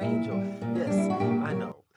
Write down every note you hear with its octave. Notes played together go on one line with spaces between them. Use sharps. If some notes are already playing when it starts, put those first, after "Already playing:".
A#2 E4
G3
A#2
C#4
G3 D4
E4
F#4
A#2 G4
F#3 A#4